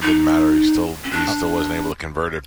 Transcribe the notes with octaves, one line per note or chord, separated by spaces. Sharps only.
D#4
C#4
D4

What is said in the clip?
It didn't matter. He still he still wasn't able to convert it.